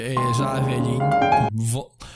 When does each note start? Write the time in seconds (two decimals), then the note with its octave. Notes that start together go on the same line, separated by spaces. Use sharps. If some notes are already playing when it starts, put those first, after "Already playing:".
0.17 D#2 C6
0.38 C#3 G#3
0.58 D#2
0.79 C#3 G#3
1.00 D#2 F5
1.11 F5
1.21 C#3 G#3 G5
1.32 G#5